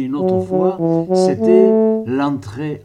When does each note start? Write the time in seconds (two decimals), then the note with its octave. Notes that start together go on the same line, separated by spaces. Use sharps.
0.19 F#3
0.49 F#3
0.79 E3
1.09 F#3
1.39 A3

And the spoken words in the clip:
une autre fois, c'était l'entrée